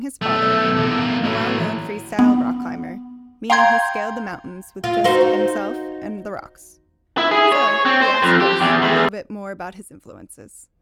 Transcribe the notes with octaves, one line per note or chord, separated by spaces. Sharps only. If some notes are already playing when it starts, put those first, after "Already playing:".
B1 A3 A4
E2 A#3
A2 E3 F#3
B3
F5 G5 A#5 C6 G6 G#6
F4
D#4 F#4 C5
E4
G#4
C#5
C#5
C4
C5
F2
G4
E2
E2